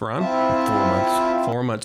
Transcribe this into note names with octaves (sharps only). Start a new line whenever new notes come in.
C4 E4 F4 E5 A5